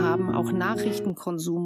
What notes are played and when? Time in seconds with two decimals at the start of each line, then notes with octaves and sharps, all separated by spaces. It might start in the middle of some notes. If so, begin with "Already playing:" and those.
Already playing: A#2 F#4
0.28 A#2
0.74 G#3